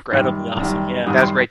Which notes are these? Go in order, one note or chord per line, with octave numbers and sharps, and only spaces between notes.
F#2 D#3 G3
F#2 D#3 G3
F#2 D#3 G3 D#6
C6